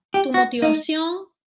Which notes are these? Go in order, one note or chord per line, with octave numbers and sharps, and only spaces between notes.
G4
F#4
D#4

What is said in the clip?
tu motivación,